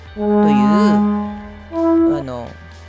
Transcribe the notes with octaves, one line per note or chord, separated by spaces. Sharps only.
G#3
E4